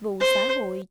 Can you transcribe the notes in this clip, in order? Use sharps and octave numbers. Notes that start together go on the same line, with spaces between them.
C5